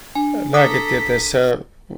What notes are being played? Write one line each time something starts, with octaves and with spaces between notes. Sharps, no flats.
D4 G#5
A4 A#5 D6 D#6 B6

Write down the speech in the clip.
lääketieteessä